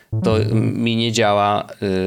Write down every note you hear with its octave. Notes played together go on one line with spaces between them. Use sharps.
A2
F#3
G2
A2
A#2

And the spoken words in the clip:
to mi nie działa,